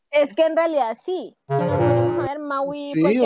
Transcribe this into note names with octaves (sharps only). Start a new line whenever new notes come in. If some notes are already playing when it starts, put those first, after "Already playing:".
C#3
F3
G2
A#2